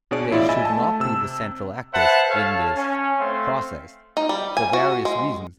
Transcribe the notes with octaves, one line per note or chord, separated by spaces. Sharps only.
B2 D4 G#4 C#5 D5 D7
A1 E4 F4 D5
D#5 E5 G#5 B5 E6 A6
A3 A5
C3 E6
B4 C5 E5 F#5 A5
A4 C#5 F5 A5
C#4
A3 C4 F5 C6
D#4
G3
G#5
F#4
G#3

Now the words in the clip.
they should not be the central actors in this process for various reasons.